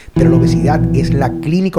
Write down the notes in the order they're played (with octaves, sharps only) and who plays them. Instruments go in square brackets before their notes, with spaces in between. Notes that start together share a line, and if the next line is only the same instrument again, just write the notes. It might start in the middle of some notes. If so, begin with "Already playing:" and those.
[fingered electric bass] A#1 B2 E3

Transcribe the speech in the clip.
pero la obesidad es la clínica